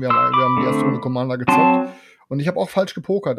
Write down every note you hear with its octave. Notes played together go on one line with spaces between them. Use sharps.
C6 E6
B5 D6
D3 A3 C4
F#3 C4 A5 C6